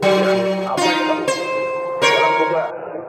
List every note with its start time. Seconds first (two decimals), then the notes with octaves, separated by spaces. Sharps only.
0.02 F#3
0.77 D#4 F4
1.28 C5
2.02 A#4 C5 C#5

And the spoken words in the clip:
يعني عصيته ولم تطعه